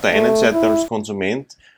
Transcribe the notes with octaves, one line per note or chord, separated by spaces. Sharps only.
A3
E4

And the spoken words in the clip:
der einen Seite als Konsument,